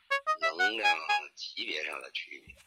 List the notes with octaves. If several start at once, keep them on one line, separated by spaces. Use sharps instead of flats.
C#5
D#5
E5
F#5
G#5
G#5